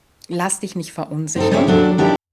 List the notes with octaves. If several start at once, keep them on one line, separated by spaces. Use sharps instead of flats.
C4 D#4 A4
G3 C4 C#4 E4 G#4
D#2 F#3 D4 A4
D#3 D4 E4 G4 D5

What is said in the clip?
lass dich nicht verunsichern